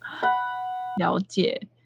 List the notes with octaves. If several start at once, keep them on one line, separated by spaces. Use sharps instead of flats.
F#5 B5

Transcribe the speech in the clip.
了解。